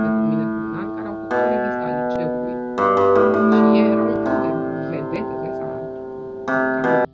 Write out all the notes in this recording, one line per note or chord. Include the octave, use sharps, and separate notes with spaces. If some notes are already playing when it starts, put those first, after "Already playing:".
Already playing: A2
B2
G2
G2
A2
A2
D3
C3
C3
B2